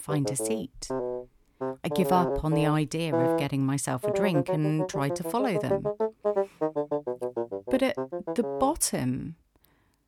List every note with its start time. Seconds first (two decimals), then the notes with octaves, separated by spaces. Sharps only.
0.09 G2
0.25 G#2
0.39 A2
0.89 C3
1.00 B2
1.61 C3
1.91 D3
2.04 C#3
2.16 C3
2.29 C#3
2.51 D3
3.12 E3
4.03 G#3
4.13 G3
4.23 F#3
4.34 F3
4.48 F#3
4.63 G3
4.79 F#3
4.94 G3
5.10 F3
5.24 E3
5.40 G#3
5.54 G#3
5.70 G3
5.85 G#3
6.00 A3
6.25 G#3
6.36 G3
6.61 D#3
6.76 D3
6.91 D3
7.06 B2
7.21 B2
7.36 A#2
7.51 G2
7.67 B2
7.97 C3
8.12 F3
8.27 E3
8.43 C#3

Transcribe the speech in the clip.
find a seat. I give up on the idea of getting myself a drink and try to follow them. But at the bottom